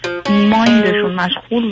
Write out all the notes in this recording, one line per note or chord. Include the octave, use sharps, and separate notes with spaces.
F3
C#4
G#3